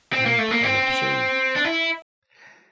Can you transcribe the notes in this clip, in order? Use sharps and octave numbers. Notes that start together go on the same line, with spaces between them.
C4
A#3
A3
A#3
C4
D4
E4